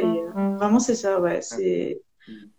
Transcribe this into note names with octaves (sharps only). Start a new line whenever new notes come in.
A3
G3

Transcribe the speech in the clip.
Et vraiment c'est ça ouais c'est